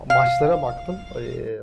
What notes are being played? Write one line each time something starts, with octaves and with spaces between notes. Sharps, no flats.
F5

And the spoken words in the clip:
maçlara baktım. E,